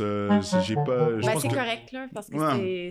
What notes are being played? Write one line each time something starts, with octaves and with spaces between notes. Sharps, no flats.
G#3
F#3
D3
D#3
B2
A#2